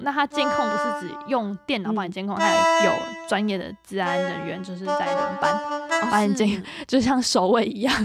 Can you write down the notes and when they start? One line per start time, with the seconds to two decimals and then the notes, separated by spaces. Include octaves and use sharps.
0.33 D4
2.39 E4
4.05 C#4
4.87 D4
5.05 C#4
5.16 D4
5.43 D4
5.70 D4
5.91 E4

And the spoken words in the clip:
那它监控不是只用电脑帮你监控，还有有专业的治安人员就是在轮班，哦把你这是 就像首尾一样。